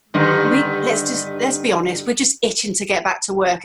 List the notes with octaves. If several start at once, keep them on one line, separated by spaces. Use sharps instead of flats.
G2 D3 D#3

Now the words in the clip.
Mm-hmm. We let's just let's be honest. We're just itching to get back to work.